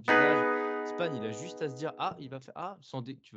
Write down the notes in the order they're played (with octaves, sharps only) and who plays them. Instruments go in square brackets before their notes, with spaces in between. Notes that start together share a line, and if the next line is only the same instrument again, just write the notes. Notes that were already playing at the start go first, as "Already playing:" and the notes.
[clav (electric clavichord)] B3 D#4 G#4 B4